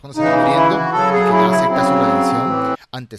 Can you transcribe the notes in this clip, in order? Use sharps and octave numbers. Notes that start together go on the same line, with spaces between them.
C#3 E3 D#4
E4
F#4
C#3 F#3 A4
G#4
E4
E4
C#3 F#3 C4
A2 E3